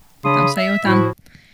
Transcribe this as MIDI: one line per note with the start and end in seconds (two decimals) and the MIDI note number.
0.24 0.49 49
0.24 0.49 62
0.24 0.49 73
0.24 0.49 83
0.24 0.49 84
0.24 0.49 87
0.56 0.80 76
0.85 1.07 45
0.85 1.07 53
0.85 1.07 64
0.85 1.07 66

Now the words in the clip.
par tām sajūtām.